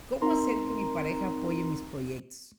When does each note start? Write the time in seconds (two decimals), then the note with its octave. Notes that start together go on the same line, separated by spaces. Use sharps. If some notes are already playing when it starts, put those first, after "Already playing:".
0.21 C4 D#4 A#4 A#5 C6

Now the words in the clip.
¿Cómo hacer que mi pareja apoye mis proyectos?